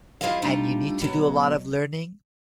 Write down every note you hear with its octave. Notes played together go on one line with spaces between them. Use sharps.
E4 F4 G#4 C5 D#5 F5
G3 A3 D4 D#4 F4
B2 F#3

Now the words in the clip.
and you need to do a lot of learning.